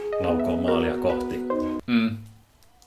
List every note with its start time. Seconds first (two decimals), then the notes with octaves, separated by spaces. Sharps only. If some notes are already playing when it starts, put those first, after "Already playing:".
Already playing: G#4
0.12 D#5
0.27 B3
0.39 E5
0.67 F#4 A#4
1.09 B3 B4
1.50 D#4 C5